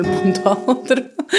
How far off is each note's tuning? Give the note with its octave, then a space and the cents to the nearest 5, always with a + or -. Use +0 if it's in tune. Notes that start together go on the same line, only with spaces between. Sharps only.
G#3 -45 C4 +0 F#4 -20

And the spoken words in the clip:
un punto a otro.